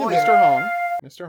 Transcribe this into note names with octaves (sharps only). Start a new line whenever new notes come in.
F5